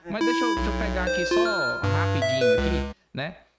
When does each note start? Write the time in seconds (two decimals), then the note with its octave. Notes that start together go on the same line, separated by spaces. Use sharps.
0.21 E4
0.57 B1
1.07 C5
1.31 F4
1.45 F6
1.83 G2
2.22 E5
2.41 B4
2.58 C#2